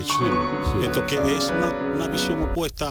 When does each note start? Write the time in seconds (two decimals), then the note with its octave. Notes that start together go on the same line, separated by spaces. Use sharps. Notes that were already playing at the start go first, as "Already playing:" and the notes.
Already playing: D3
0.10 C#6
0.21 F#3 B3
0.32 C#6
0.52 D3
0.84 F#3 B3
1.16 C#3 D5
1.48 F#3 B3 B4
1.81 C#3
2.12 F#3 B3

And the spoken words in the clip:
hecho. Sí, sí. Entonces, que es una, una visión opuesta